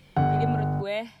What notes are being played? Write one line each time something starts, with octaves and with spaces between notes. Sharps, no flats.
G1 F#5